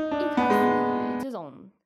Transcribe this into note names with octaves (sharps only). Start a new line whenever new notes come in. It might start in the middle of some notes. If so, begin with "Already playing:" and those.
Already playing: D#4
D4
B3
G#3
B3